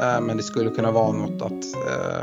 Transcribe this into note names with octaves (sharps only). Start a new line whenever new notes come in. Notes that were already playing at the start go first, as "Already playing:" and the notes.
Already playing: D#5
D#3 G#3 D#4
G#3
C4 D#4 F#4
C3 C#5
E3 A3 C4 D#4
F#3
C#4 F#4
C3 C5